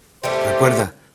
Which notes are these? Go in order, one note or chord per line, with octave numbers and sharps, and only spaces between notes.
E3 G3 A3 G4 C5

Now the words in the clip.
Recuerda,